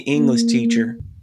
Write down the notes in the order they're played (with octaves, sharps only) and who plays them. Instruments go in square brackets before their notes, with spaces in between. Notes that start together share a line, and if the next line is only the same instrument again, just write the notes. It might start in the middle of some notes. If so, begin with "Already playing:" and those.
[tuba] A#3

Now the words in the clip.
English teacher.